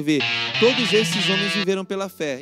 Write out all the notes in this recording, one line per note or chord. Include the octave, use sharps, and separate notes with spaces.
A#2
C3
D3
E3
E3
F#3
F3
E3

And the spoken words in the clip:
ver, todos esses homens viveram pela fé.